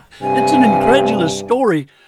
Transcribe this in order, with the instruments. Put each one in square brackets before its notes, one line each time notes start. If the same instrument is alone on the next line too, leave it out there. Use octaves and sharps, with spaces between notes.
[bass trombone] G2 [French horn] C3 [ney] G#5